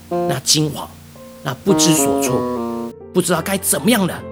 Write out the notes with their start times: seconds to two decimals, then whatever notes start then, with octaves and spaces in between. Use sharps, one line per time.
0.11 F3
1.69 D#3
1.98 C#3
2.27 B2
2.56 A#2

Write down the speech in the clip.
那惊慌、那不知所措，不知道该怎么样的